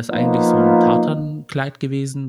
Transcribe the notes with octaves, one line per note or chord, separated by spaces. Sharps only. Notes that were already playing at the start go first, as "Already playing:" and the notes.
F3 A#3 B3 D#4 F4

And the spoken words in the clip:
es eigentlich so ein Tartankleid gewesen,